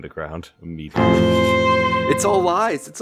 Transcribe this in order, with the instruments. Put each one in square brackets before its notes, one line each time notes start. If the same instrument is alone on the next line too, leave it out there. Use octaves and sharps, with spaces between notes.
[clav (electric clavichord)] A1 F2 [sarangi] C5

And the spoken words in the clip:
the ground immediately. It's all lies. It's